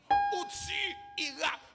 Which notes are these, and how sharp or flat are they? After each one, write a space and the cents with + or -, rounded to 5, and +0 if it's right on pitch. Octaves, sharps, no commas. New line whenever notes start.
G#5 -45